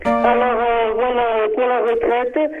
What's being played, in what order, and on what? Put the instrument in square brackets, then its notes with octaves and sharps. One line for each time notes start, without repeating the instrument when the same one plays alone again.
[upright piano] A#3 [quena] D5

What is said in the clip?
alors euh, voilà, pour la retraite,